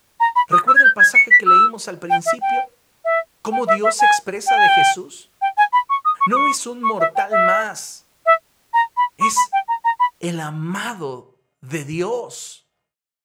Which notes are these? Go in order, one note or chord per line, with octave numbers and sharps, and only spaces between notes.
A#5
B5
D#6
E6
G#6
G6
G#6
C#7
B6
E6
G5
E5
G5
E5
G5
E5
E5
G#5
G5
G#5
G5
G5
G#5
B5
C#6
D#6
C#6
D#6
C#6
C#6
E5
G5
E5
E5
A#5
B5
C#6
B5
G5
A#5
A#5
B5